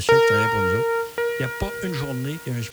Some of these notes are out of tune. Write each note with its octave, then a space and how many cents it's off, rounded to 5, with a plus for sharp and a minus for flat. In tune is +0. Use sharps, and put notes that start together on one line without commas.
A#4 -20
A#4 +20